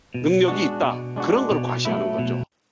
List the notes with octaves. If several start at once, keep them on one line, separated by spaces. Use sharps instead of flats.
B2
G#3 D4 F#4
B2
G#3 D4 F#4
B2
F#3 A3 E4
B2